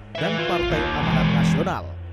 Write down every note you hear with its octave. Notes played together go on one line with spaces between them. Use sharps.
B4 E5
F4
D#2
E3 G#3